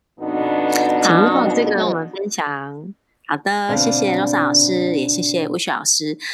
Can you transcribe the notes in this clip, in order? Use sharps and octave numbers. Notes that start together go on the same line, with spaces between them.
F2 B2 B3 D4 D#4
B2 D3 C4 D4 F5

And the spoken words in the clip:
好，这个跟我们分享。好的，谢谢 Rosa 老师，也谢谢魏雪老师。